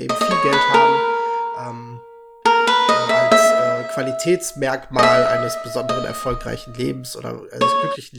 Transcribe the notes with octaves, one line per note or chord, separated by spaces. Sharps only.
D#5
D#5
C#5
B4
A#4
A#4
B4
D#5
E5
E5
D#5
E5
D#5
C#5